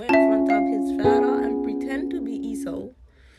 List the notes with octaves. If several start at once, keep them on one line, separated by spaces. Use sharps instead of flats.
C#4 F4 E5 A5
F5
B3 G#4